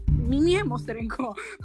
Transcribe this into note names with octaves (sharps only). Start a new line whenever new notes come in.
D3